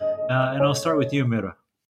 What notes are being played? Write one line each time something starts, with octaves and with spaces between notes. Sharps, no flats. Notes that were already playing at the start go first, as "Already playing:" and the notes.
Already playing: D#5
C#5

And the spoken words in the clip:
Uh, and I'll start with you, Mihra.